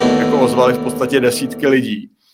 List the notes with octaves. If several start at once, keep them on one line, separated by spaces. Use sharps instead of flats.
D#2 B2 E3 A3 D4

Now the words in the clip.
jako ozvali v podstatě desítky lidí,